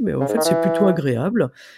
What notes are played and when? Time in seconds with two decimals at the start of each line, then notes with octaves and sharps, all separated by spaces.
0.20 C#3
0.28 G#2
0.37 D#3
0.45 E3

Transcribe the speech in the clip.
mais en fait, c'est plutôt agréable.